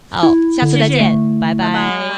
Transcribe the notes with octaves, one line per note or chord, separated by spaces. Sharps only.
E4
D3
A3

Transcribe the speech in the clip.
好，下次再见，拜拜拜